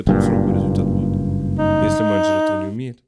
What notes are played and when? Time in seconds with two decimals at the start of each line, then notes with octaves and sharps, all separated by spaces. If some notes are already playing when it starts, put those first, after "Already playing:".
0.07 F#1 G2 A#2
1.58 D#4